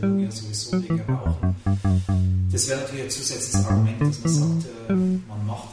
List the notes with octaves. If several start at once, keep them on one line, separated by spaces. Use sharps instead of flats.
G3
F#3
E3
C3
E2
F#2
G2
G2
F#2
G2
F#2
G2
G2
A2
D3
E3
D3
E3
G3
F#3